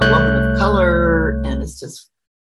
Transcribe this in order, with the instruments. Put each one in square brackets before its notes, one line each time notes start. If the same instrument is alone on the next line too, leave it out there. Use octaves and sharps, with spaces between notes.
[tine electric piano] C2 A3 C#5 F#6 G6